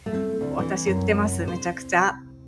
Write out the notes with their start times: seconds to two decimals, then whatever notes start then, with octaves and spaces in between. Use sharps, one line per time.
0.06 A3
0.41 D2
0.59 E3
0.86 F#2
1.48 C5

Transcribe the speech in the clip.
私言ってますめちゃくちゃ。